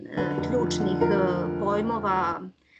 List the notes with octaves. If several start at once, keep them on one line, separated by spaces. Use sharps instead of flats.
D3 B4
F1
F3
D3
F3 A#4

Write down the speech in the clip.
ključnih pojmova